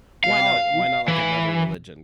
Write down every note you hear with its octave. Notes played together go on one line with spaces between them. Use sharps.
F5
E3